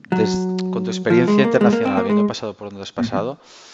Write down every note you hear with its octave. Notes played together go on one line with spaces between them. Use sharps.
F#3
F3
G#3
A#3
G#3
A#3
C4
A#3
G#3